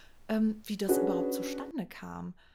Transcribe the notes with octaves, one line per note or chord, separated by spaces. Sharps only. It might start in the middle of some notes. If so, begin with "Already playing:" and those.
C#4 D4 F#4 G#4 B4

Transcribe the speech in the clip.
ähm, wie das überhaupt zustande kam.